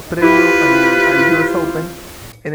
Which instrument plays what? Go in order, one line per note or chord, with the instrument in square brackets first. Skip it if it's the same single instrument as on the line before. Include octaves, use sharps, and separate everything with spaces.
[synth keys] E4 G4 [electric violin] F4 C5 [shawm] B4